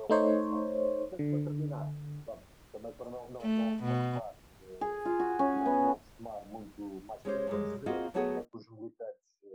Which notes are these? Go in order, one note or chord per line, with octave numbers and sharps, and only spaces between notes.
A3 D#4 C5 C#5
D3
A3
B2
G#4
F4
F#4
C#4
B3
G#3 C#4 G4 C5
F#2 G3 G#3
A#3 C4 F4 F#4 G#4 D#5
F#3 A3 B3 F#4 G#4 B4